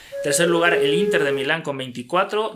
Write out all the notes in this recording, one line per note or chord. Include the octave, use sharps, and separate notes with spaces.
C#5
C#5
B4
G#4
A4
G#4